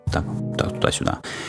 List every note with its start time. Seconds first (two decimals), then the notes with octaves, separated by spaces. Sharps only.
0.20 B2 D#3 G#3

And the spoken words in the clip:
так, так туда-сюда.